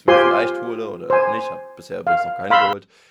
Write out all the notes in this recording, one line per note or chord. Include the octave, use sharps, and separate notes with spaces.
F4 G4 C5 G#5 C6
C5 G#5
F5
F5 B5 C6 E6